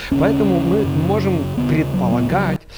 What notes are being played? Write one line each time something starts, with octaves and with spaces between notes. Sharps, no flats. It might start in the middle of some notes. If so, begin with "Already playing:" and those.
D#2 C#3 C#4
F#2 C#3
D#2 C#3 B3
F#3
B3
C#2 C#3 F#3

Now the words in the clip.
Поэтому мы можем предполагать,